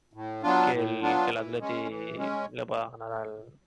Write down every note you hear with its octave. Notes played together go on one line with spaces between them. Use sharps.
A2
F#3 B3 D4 F4
A2
F#3 B3 D4 F4
E3
G#3 C#4
E3
G#3 C#4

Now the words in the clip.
que el, que el Atleti le pueda ganar al...